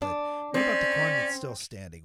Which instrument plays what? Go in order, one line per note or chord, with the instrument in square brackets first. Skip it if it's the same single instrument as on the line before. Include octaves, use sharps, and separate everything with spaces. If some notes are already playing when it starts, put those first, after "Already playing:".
[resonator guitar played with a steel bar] D4
[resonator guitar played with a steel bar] C4 [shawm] C#4 [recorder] D5